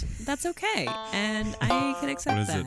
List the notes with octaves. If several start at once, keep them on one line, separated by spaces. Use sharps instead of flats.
A3
F3
G5